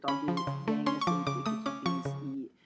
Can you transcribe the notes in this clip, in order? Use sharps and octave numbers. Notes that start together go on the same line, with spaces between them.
C#4 B5
F3
C6
C#3
A3
C#4 C6
C#6
F3 D6
C#3 D6
A3 D#6
C#4 D6
F3 C#6
C#3